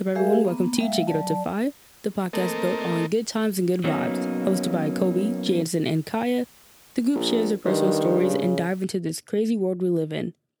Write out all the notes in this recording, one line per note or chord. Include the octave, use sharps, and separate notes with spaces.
G#3 G4 G#4 A#4 E5 F5
A#3 B3
G3 A3 E5 F5
F#3 D5 A5
A3 A#3 C4 A4 A#4 D#5
F#3 A#3 B3 C#4 D#4
A#1
G2 D#3
C#3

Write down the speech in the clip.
Up, everyone? Welcome to Check It Out to Five, the podcast built on good times and good vibes. Hosted by Kobe, Jansen, and Caiya, the group shares their personal stories and dive into this crazy world we live in.